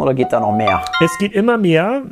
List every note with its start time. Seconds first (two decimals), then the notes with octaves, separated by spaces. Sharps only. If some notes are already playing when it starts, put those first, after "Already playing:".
0.23 F#5
0.67 D6
0.93 C6 F6 A#6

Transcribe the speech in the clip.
Oder geht da noch mehr? Es geht immer mehr.